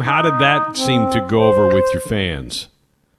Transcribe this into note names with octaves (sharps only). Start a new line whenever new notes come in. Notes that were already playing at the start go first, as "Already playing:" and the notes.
D#4
C4
C5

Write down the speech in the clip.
How did that seem to go over with your fans?